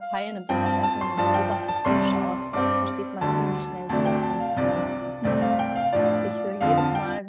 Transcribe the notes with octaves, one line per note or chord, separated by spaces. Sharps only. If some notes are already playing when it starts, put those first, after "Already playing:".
Already playing: F5
G2 F3 C4 G5
A5
A5
C6
G2 F3 D4 A5
G5
G5
A5
C2 C3 G3 C6
G2 G3 C4 D6
D2 D3 G3 A5
D2 C3 A3 D4 A5
G5
A5
F5
C2 C3 F3 D4 D5
C2 C3 A3 C4 D5
F5
G5
F5
A2 F3 D4 D5
F2 D3 F3 F5
A5
G5